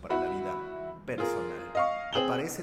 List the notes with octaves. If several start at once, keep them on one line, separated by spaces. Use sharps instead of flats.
E4 F#4 B5
F4 G#4 A#4
D#5 F5 C#6
C4 G#4 F#7 G7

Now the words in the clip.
para la vida personal. Aparece